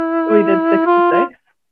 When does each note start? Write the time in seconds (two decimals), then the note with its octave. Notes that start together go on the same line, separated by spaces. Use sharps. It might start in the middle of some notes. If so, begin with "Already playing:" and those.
Already playing: E4
0.86 F4
1.12 F4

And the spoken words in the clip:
we did 6 to 6